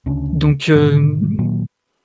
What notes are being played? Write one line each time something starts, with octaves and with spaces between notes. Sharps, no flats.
D2 C#3 C#4 D4
G#2 B2 D3 D#3
A#2 D#3 F#3 A#3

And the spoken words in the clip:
Donc, euh,